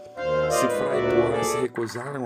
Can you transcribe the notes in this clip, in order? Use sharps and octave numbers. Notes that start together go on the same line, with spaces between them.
D#2 C5 F5
F4 C5 D5 D#5 F5
G#2 B4
D2 A#2 F#4 D5 E5
G#4 A4 D5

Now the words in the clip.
Se e Poá se recusaram